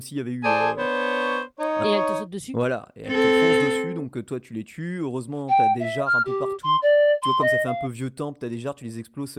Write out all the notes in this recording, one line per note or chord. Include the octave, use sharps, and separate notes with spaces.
G#4 A4 C5 D5 G#5 A5
B3 D4 C5 C#5
D#4 C#5
C4 A4
G5
E5
F6
G4
C6
D5
C6
D#5
F5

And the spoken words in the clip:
s'il y avait eu et elle te saute dessus Voilà, et elle te fonce dessus, donc euh, toi tu les tues. Heureusement, t'as des jarres un peu partout. Tu vois, comme ça fait un peu vieux temple, t'as des jarres, tu les exploses,